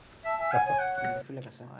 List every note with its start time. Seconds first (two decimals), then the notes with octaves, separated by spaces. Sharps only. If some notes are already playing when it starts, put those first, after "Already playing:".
0.25 E5 A5
0.38 E5 G#5
0.52 F#5 G#5
0.66 C#5 G#5
0.79 F#5
0.97 F#5